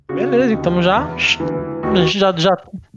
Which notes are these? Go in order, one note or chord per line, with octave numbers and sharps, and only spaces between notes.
C#3 F#4
D#2
E2
E3
D#2 F#4